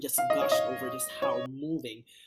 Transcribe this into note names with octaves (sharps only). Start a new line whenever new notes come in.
F5
D#5
C#5
D#5
C#5